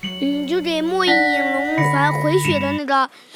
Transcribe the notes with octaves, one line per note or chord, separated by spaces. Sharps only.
F#3 C#7 F#7
D4 F#5 A#6 B6
D3 B5 A#6 C#7
G2 C#7 E7 F7